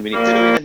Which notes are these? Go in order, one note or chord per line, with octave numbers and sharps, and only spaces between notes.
A2 F3 G3 A#3